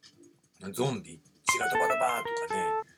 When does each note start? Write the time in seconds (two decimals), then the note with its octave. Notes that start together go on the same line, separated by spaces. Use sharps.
1.49 C6
1.61 F#5
1.75 A4
1.90 E5
2.09 C6
2.25 A#4
2.50 A4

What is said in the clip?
ゾンビ血がドバドバとかね